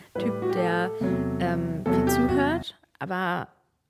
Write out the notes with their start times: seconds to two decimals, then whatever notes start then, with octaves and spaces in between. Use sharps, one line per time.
0.15 A2 G3 B4
0.42 F#4
0.50 G4
0.57 A4
1.00 E2 C3 F#3
1.86 E2 C3 F#3 A4
2.07 G4
2.29 F#4